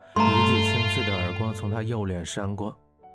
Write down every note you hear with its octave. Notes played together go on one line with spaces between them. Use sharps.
G2 A3 F4 A#5 C6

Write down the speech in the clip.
一记清脆的耳光从他右脸扇过。